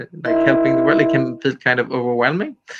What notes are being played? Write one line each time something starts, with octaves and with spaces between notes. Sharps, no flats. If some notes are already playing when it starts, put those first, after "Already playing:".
D#4 E4 A#4 D#5 E5 C6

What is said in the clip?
like helping the world. It can feel kind of overwhelming,